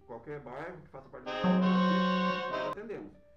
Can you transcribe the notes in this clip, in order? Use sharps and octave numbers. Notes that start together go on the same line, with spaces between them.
C4 D#4 G#4
F#3
F#4 C5 C#5
D#4 E4 C5